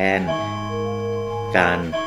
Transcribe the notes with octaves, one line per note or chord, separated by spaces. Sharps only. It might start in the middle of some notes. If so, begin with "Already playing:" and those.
Already playing: F5
G3 G#5
D#3 G#5
G#2 G#5
C6
A#4
F5
A#4
C6
G#2 G#5
G#2 C6
A#2
C6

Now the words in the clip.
นการ